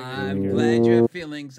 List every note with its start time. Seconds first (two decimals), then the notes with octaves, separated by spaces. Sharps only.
0.15 G2
0.51 A#2